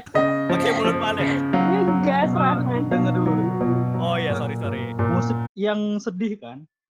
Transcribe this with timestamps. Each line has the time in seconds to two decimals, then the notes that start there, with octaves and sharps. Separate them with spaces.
0.14 C#3 D#5
0.49 F3
0.84 F3
1.19 C#3
1.53 F#3 F5
1.88 F#3
2.23 B2
2.56 B2
2.91 B2 F5
3.26 F#3
3.61 B2
3.94 F#3
4.29 A#2
4.64 A#2
4.99 A#2